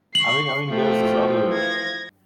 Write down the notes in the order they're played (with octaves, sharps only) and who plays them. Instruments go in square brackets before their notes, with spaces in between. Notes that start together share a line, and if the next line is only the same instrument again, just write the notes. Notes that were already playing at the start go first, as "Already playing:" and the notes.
[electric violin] C#6 C7 [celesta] F#7
[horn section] E3 F3 [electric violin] A3 G5
[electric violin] G#6 A#6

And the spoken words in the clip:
I mean, I mean, there's this other